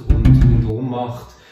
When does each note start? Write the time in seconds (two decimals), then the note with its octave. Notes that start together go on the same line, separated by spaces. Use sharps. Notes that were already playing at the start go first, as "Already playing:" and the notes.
0.10 D3
0.25 C3
0.41 A#2